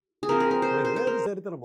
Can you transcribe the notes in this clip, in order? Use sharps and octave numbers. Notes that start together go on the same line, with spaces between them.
G#4
F3 C4 A#4
G#4
A#4
C5
C5
C5
A#4